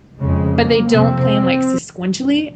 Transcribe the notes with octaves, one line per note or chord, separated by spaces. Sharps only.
F2 C#3 G#3
A#3
F2 C3 C4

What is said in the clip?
but they don't plan like sequentially.